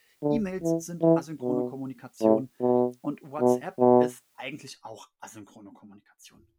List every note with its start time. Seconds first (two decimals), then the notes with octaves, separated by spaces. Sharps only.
0.23 D3
0.63 E3
1.02 E3
1.42 B2
2.21 A2
2.61 B2
3.40 B2
3.79 B2